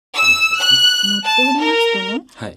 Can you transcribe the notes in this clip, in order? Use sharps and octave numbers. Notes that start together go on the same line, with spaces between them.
E6
F#6
A5
A#4